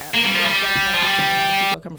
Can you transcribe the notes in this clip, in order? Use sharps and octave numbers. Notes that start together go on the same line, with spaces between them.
A#3
G3
F3
G3
F3
G3